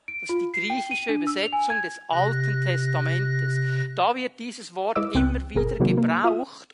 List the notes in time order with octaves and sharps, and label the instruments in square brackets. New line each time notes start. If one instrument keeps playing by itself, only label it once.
[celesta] D7
F4
C7
G5
D#7
D4
E6
F7
G#5
G#6
[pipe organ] C3 F#6 A#6
[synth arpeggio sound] G#3 E4 B4 D#5 D6 E6
C#2 C4 G5 F#6
G1 B2 G#4 A#4
C3 D#3 F#3 G#3 A#3 F#4
A#3
F4 E5 D#6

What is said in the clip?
Das ist die griechische Übersetzung des Alten Testamentes. Da wird dieses Wort immer wieder gebraucht,